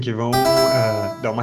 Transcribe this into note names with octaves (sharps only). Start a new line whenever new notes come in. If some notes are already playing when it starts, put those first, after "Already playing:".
G4
E4
E4